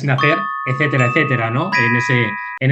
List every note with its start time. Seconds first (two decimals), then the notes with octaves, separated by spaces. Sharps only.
0.18 C#6 D#6 A6
0.98 D#6 E7
1.72 B5 G#6 A#6 B6 D7 D#7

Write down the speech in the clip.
sin hacer, etcétera, etcétera, ¿no? En ese, en